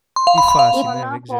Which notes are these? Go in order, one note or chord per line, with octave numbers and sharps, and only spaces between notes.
C6
F5
B5
B5
F5